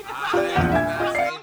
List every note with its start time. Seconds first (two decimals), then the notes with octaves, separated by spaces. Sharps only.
0.33 F4 G4 D5
0.56 A#1 E2 F4 F#5 F6 G6
0.72 G2 A#2 E5 G#5 G#6
1.00 F4 D#5
1.15 D5 F5 C7 C#7